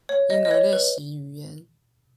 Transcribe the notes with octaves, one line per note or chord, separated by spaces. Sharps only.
C#5
D#5
D#5
C#5
B4